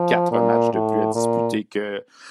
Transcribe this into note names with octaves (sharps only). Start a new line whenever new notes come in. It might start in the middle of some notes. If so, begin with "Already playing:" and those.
Already playing: F3
A#2
A2
A#2